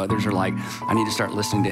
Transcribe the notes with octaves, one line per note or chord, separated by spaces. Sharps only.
A#2 G3 A#3 C#4 B5 C#6
B5
C6
A5 B5
A#2 G#5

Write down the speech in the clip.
Others are like, I need to start listening to